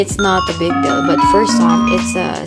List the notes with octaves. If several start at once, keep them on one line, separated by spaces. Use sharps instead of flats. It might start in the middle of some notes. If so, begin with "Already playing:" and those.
F6
C#6
C#4
F6
D4
B5
A#3
D#6
D#7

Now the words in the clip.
it's not a big deal. But for some, it's a